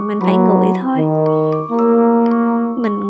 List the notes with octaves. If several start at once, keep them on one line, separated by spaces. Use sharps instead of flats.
F#3
D#3
A#3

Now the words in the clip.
mình phải ngửi thôi. Mình